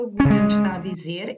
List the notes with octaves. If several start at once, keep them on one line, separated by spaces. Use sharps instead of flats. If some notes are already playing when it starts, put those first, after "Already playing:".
C#4
C#3
G#3